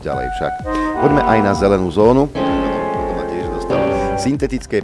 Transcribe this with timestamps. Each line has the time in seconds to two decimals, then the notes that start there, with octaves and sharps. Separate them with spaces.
0.10 F#5
0.66 D#4 C5 D#5
0.95 A#3 E4 G4 F#5
2.35 F3 G#3 A3 C4 C#4
3.70 G2 F#3 C#4 G4 B4 G5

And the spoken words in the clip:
ďalej však. Poďme aj na zelenú zónu. Toto, toto ma tiež dostalo. Syntetické